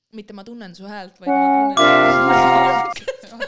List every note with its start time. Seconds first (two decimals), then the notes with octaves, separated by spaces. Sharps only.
1.27 C#4 F#5
1.77 C3 D4 F4 A#4 E5 F5 D6
2.27 F#5 A#5